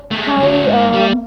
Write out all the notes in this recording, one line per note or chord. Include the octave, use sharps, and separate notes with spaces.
G#3 A3
D2 F#3
G#2
G3 G4